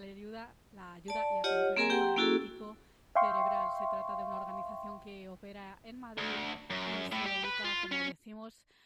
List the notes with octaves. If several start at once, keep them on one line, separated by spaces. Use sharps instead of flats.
D5 A5
F4 G4 C#5 D#5 F#5
A#3 C4 G#4 A#4 G#5 A#5
G4 F#5 G5 A#5 C6
A#3 C#4 E4 F#4 G#4 A4
E5 F5 G5 C6 C#6
D2
F#2
A2
G4
B4
F4
C#4